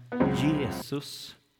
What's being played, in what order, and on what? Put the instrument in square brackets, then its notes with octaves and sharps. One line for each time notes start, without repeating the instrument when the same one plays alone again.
[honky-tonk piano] B3
C#2 C#3 F#3 C4